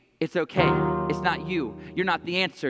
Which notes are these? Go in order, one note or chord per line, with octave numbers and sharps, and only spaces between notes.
D#2 D#3 F#3 D#4 F4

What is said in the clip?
it's okay. It's not you. You're not the answer.